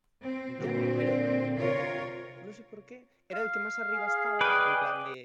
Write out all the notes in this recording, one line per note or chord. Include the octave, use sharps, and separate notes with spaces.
C4
G2 A#2 D3 C4 F#4
A#3 C5 D5
C3 F4 A#4 C#5
F5
G#4
B4 D5 D#5 G5